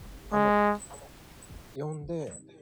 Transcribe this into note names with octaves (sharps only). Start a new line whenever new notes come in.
G#3